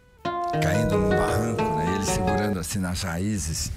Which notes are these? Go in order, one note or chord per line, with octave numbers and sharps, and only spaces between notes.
F4
D#3
B4
G#3
F#4
A#2
A3
G4
F#3
G#4